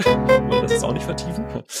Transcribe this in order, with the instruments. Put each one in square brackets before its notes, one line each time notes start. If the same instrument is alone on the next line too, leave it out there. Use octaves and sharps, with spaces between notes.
[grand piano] C#2 B2 G#3 B3 [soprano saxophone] B4
[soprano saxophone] C5
B4
A#4